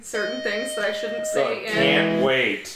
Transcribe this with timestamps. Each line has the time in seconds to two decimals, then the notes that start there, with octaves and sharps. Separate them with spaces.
0.14 D#5
1.73 E3 G#3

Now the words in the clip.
certain things that I shouldn't So, say. in. can't wait.